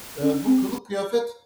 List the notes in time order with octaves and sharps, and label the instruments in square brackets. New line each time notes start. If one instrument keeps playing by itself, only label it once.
[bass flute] C#4
C4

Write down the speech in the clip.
E, bu kılık kıyafet